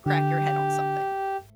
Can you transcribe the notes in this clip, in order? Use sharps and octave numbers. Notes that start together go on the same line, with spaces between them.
D3 G4